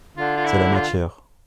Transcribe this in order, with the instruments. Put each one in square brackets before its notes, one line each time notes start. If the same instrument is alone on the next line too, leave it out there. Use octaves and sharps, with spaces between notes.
[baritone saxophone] D3 [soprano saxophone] F4
[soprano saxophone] F4
E4
F4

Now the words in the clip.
c'est la matière.